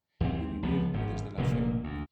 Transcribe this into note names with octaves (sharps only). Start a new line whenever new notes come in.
D#2 E3 G#3 C4
C#2 F3 B3
G#1 F#2
F1 D2 A#2 A#3
D2